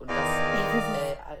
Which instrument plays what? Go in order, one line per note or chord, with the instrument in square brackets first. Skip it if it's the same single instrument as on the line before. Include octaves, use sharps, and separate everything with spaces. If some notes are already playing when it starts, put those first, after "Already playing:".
[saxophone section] E2 [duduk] D#3 [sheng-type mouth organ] D5 F5 [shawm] D#5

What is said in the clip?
Und das, Ey, das ist- äh,